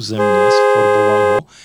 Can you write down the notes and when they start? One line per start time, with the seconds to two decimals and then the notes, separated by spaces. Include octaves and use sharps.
0.18 G#4 C5